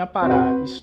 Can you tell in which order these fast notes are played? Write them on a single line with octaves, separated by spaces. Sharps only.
C4 F#4 B4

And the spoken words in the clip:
a parar se